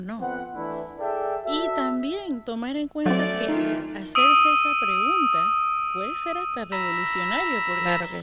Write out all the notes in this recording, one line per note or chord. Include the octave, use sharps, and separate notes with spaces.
F2 B3 C4 F#5
E3 A3 D4 E4
G#4 A4 D5 E5 G5
F#4 A4 E5
F#3 A3 C4 C#4 D5
D#3 E3 D#4 F4
D#6 E6 D7 D#7
A#5 B5 E6